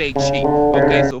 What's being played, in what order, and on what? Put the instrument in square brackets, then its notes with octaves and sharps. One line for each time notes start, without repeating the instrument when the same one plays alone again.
[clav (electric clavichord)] C#3
D3
C#3
D3
C#3